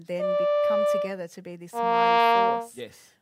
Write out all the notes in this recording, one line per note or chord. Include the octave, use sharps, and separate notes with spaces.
D5
A#3